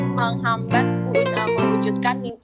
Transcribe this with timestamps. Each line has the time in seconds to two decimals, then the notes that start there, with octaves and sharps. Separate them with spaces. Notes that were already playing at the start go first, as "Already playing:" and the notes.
Already playing: C2 B2 F#3 C#4 B4 C#5
0.70 A#2 F3 A#3 D4 F4
1.15 C#5
1.26 C5
1.37 B4
1.47 A#4
1.58 B2 G3 C4 G4 A4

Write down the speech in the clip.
menghambat uh, mewujudkan im-